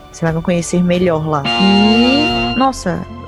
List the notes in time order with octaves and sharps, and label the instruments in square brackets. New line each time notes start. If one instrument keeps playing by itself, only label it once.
[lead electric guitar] A#2 [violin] F6